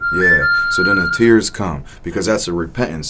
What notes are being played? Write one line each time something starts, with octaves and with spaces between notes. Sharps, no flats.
F6
A6
F6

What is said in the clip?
Yeah. So then the tears come because that's a repentance.